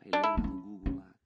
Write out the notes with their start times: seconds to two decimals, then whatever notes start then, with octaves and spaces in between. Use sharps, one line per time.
0.13 D4
0.23 E4
0.37 B3
0.44 C#4
0.86 C#4